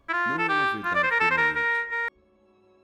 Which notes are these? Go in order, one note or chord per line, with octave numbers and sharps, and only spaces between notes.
E4
F4
A4
G4
F4
D5
C5
A#4
A4
C5
A#4
A#4
A#4